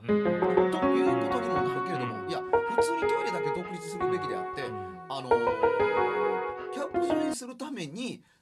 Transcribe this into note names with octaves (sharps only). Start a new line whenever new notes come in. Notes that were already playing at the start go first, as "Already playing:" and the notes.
G#3
F3
F#3
F#3
C#4
F4
F#4
F#4
A#4
A#4
G#4
F#4
A#4
B4
A#4
G#4
F#4
F4
D#4